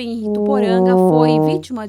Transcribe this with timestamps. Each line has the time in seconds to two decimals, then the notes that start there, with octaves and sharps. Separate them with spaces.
0.23 G#3
0.66 F#3
1.10 D#3